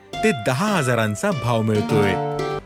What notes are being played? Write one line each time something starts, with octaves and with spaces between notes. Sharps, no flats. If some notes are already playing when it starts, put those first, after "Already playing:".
F5
E5
D5
A#3
D3
A4
G4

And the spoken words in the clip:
ते दहा हजारांचा भाव मिळतोय.